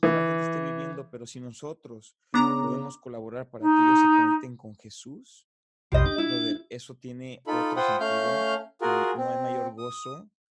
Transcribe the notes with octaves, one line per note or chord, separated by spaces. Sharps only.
E3
C#3 B3 D4 A#5 D6
D#4
B1 F2 C3 G4 D#5
D4
E4
D#4 F4 A4 B5
F4 C5 F#5 G5 B5 D#6
A3 C#4 F5 F6 G6
F4 F#4 G#4 A#4
C4
D#6